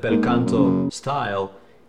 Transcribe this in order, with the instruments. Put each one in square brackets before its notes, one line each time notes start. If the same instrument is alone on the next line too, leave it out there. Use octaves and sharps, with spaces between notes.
[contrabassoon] G#2 [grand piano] A#3
[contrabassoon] F2
F#2
[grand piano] C#3
[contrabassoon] F#2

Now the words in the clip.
bel canto style